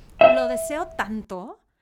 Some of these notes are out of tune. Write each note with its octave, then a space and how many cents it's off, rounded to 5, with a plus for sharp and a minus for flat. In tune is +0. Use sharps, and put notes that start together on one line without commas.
E5 -15